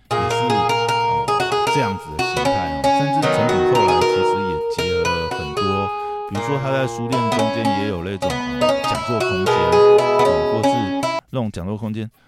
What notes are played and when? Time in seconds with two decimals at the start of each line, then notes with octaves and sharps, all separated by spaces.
0.11 A#2 A#3 G#4
0.31 A#4
0.50 G#4
0.69 A#4
0.89 A#4
1.28 G#4
1.40 F#4
1.52 G#4
1.67 A#4
2.19 F#4
2.37 B3
2.45 C#4
2.84 C#4
3.22 D#3 F#3 B3 D#4
3.49 F#4
3.75 A#4
3.88 G#4
4.01 A#4
4.79 A#4
5.05 B4
5.31 F#4
5.57 G#4
6.35 A#2 A#3
7.12 E4
7.32 B3
7.39 C#4
7.65 C#4
8.22 C#4
8.30 B3
8.61 D#4
8.69 C#4
8.84 D#4
8.95 E4
9.20 F#4
9.46 B2 G#3 B3 A#4
9.72 G#4
9.98 E4
10.19 B3
10.25 C#4
10.63 C#4
11.03 E4